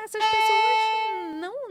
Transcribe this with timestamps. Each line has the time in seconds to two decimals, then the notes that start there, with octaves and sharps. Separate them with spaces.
0.20 A4